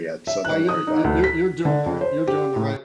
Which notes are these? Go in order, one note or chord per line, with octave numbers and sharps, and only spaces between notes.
E5
F#6
D#6
D#4
D2
B6
D3
F2
C5
G4
A2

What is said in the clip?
yet. So well, don't you, worry about it. You're, you're doing the you're doing the right